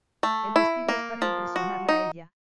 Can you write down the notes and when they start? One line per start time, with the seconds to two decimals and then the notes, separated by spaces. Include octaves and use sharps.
0.23 A3
0.56 E4
0.89 A#3
1.22 F3
1.56 F#4
1.89 D#4